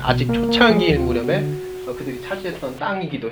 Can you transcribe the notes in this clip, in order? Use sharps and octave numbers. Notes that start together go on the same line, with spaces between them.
B2
A#3 A#4
A#3
A#4
F3 G#4
D2
F4
B3
F#4
D3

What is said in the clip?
아직 초창기일 무렵에 어, 그들이 차지했던 땅이기도